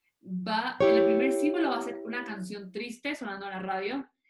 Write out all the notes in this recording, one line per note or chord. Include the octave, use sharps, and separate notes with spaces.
E4 G4 C#5